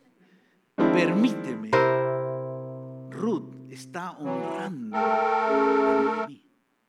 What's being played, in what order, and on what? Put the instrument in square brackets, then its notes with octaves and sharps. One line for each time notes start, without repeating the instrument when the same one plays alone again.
[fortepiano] D#3 F3 G#3 C4 D4 E4
[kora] C3 E4 A#4 C5
[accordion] E3 F#3
[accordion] A3 A4 A#4 [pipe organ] G5
[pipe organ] C#4 G#4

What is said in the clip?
Permíteme. Ruth está honrando a Noemí.